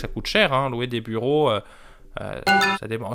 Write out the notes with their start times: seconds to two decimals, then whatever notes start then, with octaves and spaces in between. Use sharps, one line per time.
2.47 G3 G5 F#6 F7
2.61 E6 A6 D#7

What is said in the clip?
ça coûte cher, hein, louer des bureaux. Euh, euh.